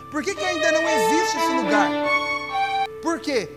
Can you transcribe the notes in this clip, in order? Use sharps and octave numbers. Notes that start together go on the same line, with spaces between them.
D#5
A4
E4
D4
C#6
G5